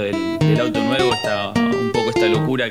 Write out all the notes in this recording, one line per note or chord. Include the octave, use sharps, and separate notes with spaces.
E4
D#3
D#4
C#4
F#4
A#5
D#5
A#3
G4
A4
F4
D#3